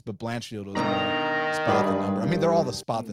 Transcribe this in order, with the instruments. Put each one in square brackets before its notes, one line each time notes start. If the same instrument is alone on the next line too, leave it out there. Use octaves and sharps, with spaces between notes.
[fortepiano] G#1 B2 D3 [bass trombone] D#3 [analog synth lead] A#5
[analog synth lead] G2 [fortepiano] G#4 B4 D5
[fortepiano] D#3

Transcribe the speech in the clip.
But Blanchfield was more the spot the number. I mean, they're all the spot mm-hmm.